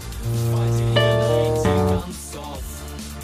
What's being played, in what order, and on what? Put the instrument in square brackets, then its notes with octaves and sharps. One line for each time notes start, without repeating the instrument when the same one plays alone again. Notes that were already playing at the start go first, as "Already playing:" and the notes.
[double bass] A#2
[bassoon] A3 [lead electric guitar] D5
[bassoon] D#3
[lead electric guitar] F#2 [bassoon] D3